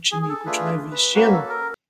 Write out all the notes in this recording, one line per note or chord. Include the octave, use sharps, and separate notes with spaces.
G#4
G#4
A4
A3 D4 F4 G#4 B4
B4
A#3 C#4 F#4 B4
A4
A#4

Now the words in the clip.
time continuar investindo,